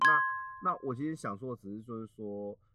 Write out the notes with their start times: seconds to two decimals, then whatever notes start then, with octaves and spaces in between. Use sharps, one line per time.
0.02 C6 G#6